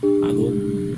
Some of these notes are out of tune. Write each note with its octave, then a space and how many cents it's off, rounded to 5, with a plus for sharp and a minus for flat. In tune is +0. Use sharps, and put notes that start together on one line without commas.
D4 +20 G4 +40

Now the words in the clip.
a don